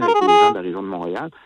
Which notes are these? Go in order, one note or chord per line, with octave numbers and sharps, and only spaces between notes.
F4
A#4
G#4
F#4
G#4